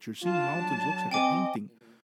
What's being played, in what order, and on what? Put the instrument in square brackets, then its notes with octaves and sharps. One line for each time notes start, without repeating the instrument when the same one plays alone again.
[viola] D4 A5 [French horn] F4
[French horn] F#3
[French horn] C4 [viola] D#5 [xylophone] G5 G#5 D6